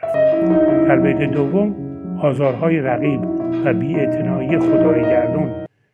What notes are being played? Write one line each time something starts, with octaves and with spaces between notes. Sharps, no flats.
E5
C#3 D#5
E4
F#3
D#4
C#3 E4
F#3
C#3
F#3
C#3
F#3
C#3
F#3
C#3 D#4
F#4
F#3
E4
B2 E4
F#3
B2 D#4
F#3
B2 E4
D#4
F#3
A#4
B2 D#5
F#3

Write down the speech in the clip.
رفت. در بیت دوم آزارهای رقیب و بیاعتنایی خدای گردون